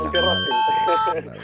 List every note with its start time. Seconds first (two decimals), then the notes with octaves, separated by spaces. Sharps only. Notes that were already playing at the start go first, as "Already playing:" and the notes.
Already playing: C#6
0.15 G6 G7
0.51 A5
0.88 E6